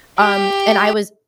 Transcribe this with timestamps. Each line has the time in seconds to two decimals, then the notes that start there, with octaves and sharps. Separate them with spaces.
0.18 G4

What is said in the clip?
Um, and I was